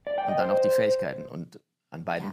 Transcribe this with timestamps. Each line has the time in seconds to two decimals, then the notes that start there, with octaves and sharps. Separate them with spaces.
0.07 D5
0.18 G5
0.29 D#5
0.40 C5